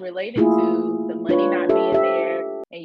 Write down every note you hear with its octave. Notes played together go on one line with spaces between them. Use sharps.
A3 A#3 E4 F4 G#4
D4 F4 B4 C#5
G4 A4 E5
G4 E5